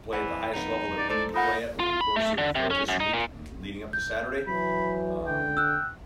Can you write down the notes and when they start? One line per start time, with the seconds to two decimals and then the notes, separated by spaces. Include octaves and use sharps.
0.12 E3 C5 D5 F#5
0.53 F2 D#3 B3 D#4
0.98 D5
1.09 A4 C5 D5 A#5
1.34 A#2 D#4 F#5 B5 D#6
1.80 F4
2.01 B5
2.16 A3
2.38 D3
2.55 C3
2.71 C#4
2.89 F#2
3.00 D#4
3.14 A#2
3.93 G6
4.47 E3 F#3 B5
5.27 D3 G5
5.57 E6 F#6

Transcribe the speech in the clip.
play at the highest level that we need to play at over the course of uh, this week, leading up to Saturday. Um,